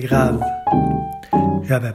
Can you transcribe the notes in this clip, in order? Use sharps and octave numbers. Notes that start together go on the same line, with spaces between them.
D2 C#3 F3 A#3
F#5
G#5
D2 C3 D#3 G3 G5
F#2 D#3 G3 G#5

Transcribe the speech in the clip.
grave. J'avais